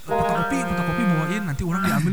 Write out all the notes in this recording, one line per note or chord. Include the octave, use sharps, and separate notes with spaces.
G#3 G4 A#4 F5 A#5
G#3
G3
F3
F3
G3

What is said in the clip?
fotokopi fotokopi bawain nanti orang diambil